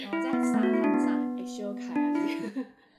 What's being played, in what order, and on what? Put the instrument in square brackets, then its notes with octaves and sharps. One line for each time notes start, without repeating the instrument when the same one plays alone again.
[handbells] E4
B3
B3
A3
F#4
E4
D4
B3
B3
D4
E4